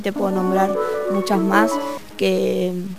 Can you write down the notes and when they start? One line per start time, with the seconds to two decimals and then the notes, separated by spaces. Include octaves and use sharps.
0.16 B3 D4
0.36 F#4
0.46 C#4
0.55 D5
0.74 A4 B4
0.94 D5
1.04 F#4
1.14 C#6
1.33 E4 A4
1.53 E4 C#5
1.71 D4 B5